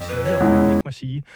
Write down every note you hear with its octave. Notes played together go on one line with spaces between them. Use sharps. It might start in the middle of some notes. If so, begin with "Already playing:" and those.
Already playing: F2
B4
C#5
E2 C#3 E3 G#3